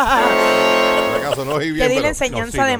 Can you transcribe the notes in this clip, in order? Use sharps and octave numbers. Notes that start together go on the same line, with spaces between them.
F3 A3 C4 D#4 C5 C#5